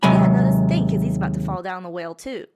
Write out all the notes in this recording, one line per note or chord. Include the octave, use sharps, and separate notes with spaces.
D#2 C3 F#3 G#3 G#5 B5